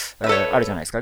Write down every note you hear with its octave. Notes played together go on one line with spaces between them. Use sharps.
A4 B4 C#5 E5